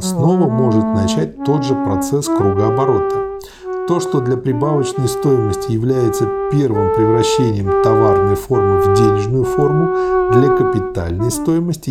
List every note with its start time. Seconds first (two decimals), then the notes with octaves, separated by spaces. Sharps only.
0.01 F#3
0.16 E3
0.31 F#3
0.47 A3
1.36 C#4
2.25 E4
2.40 G4
2.54 G4
3.59 F#4
4.49 D4
4.64 E4
4.78 F#4
4.93 G4
5.82 G4
6.72 A4
7.62 G4
8.51 G4
9.40 F#4
11.19 E4
11.30 E4
11.34 D4